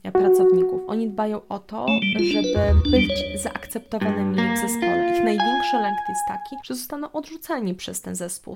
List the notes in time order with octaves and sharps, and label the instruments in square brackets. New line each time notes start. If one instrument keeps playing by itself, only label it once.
[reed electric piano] F#4
[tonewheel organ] A3
G3
F4
D4
B4
F#2
D#2
D4
G3
C#5
[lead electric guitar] G2
A#3
F4
G#5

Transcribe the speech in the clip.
pracowników. Oni dbają o to, żeby być zaakceptowanymi w zespole. Ich największy lęk jest taki, że zostaną odrzuceni przez ten zespół.